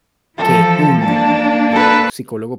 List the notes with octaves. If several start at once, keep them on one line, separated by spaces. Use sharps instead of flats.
E3 F3 A4
A#3 D4 A5
A4 B4